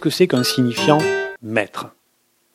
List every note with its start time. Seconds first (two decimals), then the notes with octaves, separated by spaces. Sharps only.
0.36 A4 D#6 F#6
0.77 G3 E4 D5 G5 A#5 C#6
0.99 G4 E5 F#5 G6 E7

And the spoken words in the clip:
que c'est qu'un signifiant maître?